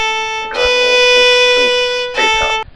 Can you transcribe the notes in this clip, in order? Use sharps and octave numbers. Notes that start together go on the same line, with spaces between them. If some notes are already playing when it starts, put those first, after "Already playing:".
Already playing: A4
B4
A4